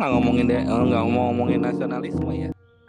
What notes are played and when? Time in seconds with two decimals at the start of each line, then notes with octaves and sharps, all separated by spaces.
0.11 E2 C3 D#3 G3 C4
0.79 G2 D3 F3 G#3
1.46 D3 F#3 A#3 C#4 F4
2.13 E2 C3 D#3